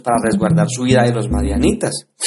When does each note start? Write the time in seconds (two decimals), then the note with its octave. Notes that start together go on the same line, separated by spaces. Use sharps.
0.15 B3
0.24 A3
0.32 G3
0.42 F#3
0.50 B2 E3
0.90 B2 A3
1.31 C#2 B3
1.43 C#4
1.56 B3